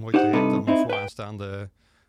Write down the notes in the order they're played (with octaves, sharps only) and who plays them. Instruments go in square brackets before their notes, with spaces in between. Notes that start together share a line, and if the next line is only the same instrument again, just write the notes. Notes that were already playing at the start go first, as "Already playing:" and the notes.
[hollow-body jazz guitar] D#4 G4 C5 F#5
G2 C3 D#4 A4 B4
C4 D#4 E4
B4 G5